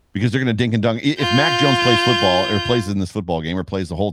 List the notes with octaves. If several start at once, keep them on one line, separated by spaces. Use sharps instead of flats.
F4 G6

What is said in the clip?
Because they're going to dink and dunk. If Mac Jones plays football or plays in this football game or plays the whole